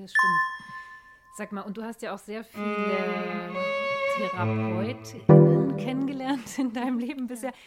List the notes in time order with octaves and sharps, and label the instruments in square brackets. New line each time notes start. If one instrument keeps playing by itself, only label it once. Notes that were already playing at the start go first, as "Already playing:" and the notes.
[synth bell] C6 A6
[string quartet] G#3
C#5
A2
[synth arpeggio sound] D#3 G3 F4 G4 B4 D5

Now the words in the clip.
das stimmt. Sag mal, und du hast ja auch sehr viele TherapeutInnen mhm. kennengelernt in deinem Leben bisher.